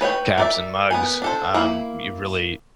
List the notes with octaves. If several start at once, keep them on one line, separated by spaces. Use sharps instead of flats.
B4 C#5 E5 G5
A#4 D5 E5
B3 A#4 G#5
D4 A4 C5
A#3 E4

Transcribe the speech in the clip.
caps and mugs, um, you've really